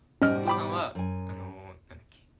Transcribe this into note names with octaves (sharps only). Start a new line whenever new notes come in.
G#2 B2 G3 C#4 D#5 F6
G5 B5 D6
F#2 G#5